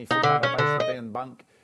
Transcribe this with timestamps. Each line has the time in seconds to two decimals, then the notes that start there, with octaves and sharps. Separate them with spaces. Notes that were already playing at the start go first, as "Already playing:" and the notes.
0.11 D#4
0.23 D3
0.43 C#4
0.59 D3
0.80 D#5